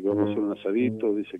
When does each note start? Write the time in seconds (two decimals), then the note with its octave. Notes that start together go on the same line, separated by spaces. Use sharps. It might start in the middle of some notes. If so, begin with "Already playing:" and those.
0.11 G#2
0.80 A2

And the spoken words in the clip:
que vamos a hacer un asadito, dice,